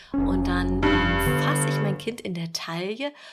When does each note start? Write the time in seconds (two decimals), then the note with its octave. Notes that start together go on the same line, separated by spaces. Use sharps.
0.14 F1 C#4
0.83 G2
1.26 D3 B3